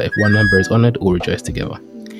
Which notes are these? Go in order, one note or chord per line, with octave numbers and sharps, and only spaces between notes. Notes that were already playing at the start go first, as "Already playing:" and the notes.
G#6
A#6
G6
G#6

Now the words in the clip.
If one member is honored, all rejoice together.